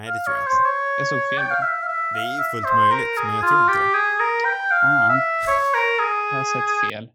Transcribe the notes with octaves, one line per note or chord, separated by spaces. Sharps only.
F5
C#5
C5
C#5
G5
F5
E5
F5
E5
F5
E5
C5
A#4
G#4
F4
G4
G#4
A#4
G5
F5
E5
C#5
A#4
G#4